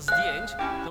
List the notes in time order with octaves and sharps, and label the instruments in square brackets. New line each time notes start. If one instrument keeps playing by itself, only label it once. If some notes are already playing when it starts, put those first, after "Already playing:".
[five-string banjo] G#3 F5 [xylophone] F#6
[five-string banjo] C#4 E4 G4